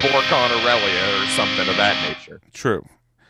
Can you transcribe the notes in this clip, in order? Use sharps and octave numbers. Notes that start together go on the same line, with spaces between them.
C4 D#4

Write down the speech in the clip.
the Borkon Aurelia or something of that nature. True.